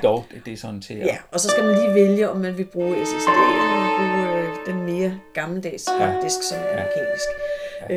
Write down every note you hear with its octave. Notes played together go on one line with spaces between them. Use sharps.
D5
D#4 A4
C#5 D5 C6
F#4
D5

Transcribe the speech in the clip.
dog, det er sådan til at... Ja, og så skal man lige vælge, om man vil bruge SSD, eller man vil bruge øh, den mere gammeldags harddisk, ja. som er ja. mekanisk. Ja.